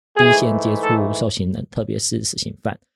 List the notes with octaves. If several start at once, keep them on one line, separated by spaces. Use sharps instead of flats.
G#2 E3 A3 G#4
A4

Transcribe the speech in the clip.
第一线接触受刑人，特别是死刑犯，